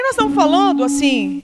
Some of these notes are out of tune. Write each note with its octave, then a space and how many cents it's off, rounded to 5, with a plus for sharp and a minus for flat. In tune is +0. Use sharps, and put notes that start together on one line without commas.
C#4 +25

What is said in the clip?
nós estamos falando assim,